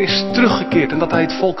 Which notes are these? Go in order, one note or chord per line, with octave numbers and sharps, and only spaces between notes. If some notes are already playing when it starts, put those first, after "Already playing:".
Already playing: C4
G3
C4
C4
C4
D#4
C4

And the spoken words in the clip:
is teruggekeerd en dat hij het volk